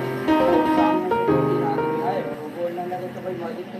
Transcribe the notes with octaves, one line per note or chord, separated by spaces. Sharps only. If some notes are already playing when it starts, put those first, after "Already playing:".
Already playing: C3 F3
D#4
C4
F4
D#4
D#4
D#4
A#4
C3 D#3 G#4
A#4